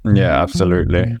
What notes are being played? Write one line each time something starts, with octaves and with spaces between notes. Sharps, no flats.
B2
C#4
F3
F1
A#2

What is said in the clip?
Yeah, absolutely.